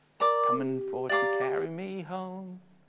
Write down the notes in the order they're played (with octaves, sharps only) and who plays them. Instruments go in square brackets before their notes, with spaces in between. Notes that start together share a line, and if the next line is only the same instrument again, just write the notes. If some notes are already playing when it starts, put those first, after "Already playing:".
[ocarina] A#4 [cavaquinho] D5 A#5 D6
[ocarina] G4
[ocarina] G4 [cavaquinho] D5 F5 A#5 D6